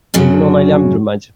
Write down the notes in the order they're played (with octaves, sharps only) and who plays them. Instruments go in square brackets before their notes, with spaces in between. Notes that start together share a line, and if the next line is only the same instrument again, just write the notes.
[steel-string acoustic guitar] F#2 C#3 F#3